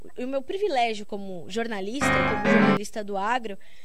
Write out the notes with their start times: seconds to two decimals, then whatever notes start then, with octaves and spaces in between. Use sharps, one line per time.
2.01 G1 D2 C4 D#6 A#6
2.28 G#5
2.45 E2 G#3 A#3 C#5 B6
2.59 D3 G3 A3 C4